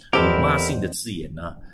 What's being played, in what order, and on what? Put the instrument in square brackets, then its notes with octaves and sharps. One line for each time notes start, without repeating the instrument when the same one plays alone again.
[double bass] E2 [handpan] C4 C5 D#5 [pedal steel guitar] E4 A#4 [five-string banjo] G4 A4